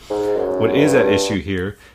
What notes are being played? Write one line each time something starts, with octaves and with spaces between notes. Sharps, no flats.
G#2
F#2
G2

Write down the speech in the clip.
What is at issue here